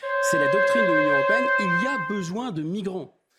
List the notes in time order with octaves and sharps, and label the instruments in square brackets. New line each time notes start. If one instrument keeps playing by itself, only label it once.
[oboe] C5 [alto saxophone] C#5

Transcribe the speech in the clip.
c'est la doctrine de l'Union européenne, il y a besoin de migrants.